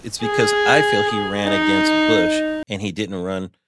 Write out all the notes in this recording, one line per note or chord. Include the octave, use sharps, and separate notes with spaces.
G#4
D#4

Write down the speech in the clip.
It's because I feel he ran against Bush and he didn't run